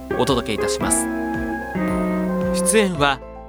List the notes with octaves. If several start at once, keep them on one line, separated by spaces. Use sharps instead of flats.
G4 C#5
G#4 C5
F#2 A#3 E4 G5 G#5
C3 F#3 D4 D#4
C5